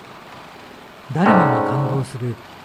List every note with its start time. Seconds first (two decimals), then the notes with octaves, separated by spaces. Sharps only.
1.26 G#2 C3 G3 A3 C#4 F#4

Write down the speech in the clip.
誰もが感動する